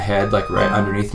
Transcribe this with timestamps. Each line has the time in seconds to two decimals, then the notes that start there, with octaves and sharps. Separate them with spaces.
0.20 D#6
0.57 F3 G3 A4 C6 G6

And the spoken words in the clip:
head like right underneath